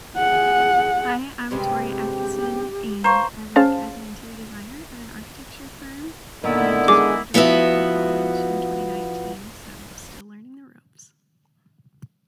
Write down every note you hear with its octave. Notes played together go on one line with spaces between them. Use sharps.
G#4 F#5
G2 C3 G#3 G4
C5 F5 A#5 C#6
C#4 G#4 C5 F5 A5
A#2 D3 D#3 B3 E4
G#3 D4 G#4 D6
F3 B3 E4 F#4 E5